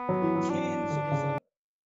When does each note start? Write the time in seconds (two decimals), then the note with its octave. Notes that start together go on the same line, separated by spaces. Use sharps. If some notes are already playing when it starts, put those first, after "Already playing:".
Already playing: B3
0.09 F#3
0.22 E3
0.35 F#3
0.50 E3 D4
0.90 D3
1.11 C#3